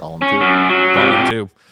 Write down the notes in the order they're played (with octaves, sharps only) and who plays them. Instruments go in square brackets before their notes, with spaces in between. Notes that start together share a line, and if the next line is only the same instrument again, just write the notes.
[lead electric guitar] C#4
F#2
F#3
C3 F3
F2 G4